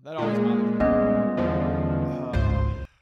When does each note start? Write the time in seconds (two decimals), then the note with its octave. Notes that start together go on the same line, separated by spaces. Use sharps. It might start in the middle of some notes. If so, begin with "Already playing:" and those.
0.18 A#2 G#3
0.80 G3 B3 C#4 D#5
1.37 E2 D3 F3
2.33 G#1 C#2 C5